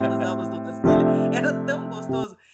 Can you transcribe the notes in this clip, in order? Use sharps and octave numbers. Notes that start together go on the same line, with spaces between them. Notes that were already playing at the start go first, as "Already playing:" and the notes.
Already playing: A2 G3 C4
C3 F3 A3 D4
C3